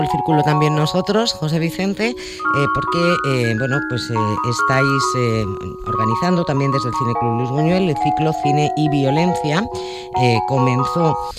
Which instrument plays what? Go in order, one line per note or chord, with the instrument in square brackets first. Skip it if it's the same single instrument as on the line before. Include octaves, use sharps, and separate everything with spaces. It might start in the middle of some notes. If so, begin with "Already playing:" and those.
Already playing: [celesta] F#4 F#5 A#5
G#5 B5
C#5 F#5 A#5
A#5 C#6
C#5
C#5
D#4
F#4
D#6
D#4 C#6 F6
C#6 F6
F#4 B5 D#6
F6
D#6 F#6
D#4
G#6
F#6
D#4 F6 G#6
D#4 A#5 C#6
B5 D#6
G#4 C#6 F6
F6
D#6
C#6
F#4 B5 D#6
F#4
F#4 D#6
C#6
B5
A#5 C#6
C#5
B5
C#6
D#4 B5 D#6
A#5 C#6
A#4 F5 G#5
D#4 F5
G#5
D#4 F#5
F5
F#4 F#5
F5
F#4 F5
G#5
A#5
B4 F5 G#5
F#4
F#4 F#5 A#5
G#5 B5
B4 A#5 C#6
B5 D#6
B4 G#5
A#5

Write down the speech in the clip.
el círculo también nosotros, José Vicente, porque, bueno, pues estáis organizando también desde el Cine Club Luis Buñuel el ciclo Cine y Violencia. comenzó